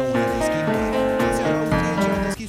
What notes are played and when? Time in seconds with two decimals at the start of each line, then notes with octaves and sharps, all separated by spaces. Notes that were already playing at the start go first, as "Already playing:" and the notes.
Already playing: C4
0.15 A#2
0.40 D#4
0.67 A3
0.93 C4
1.19 A#2
1.45 D#3
1.72 F2
1.97 G3